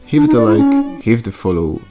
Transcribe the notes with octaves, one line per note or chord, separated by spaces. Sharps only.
D4
D#4
D5
E4
C#4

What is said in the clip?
Geef het een like, geef het een follow.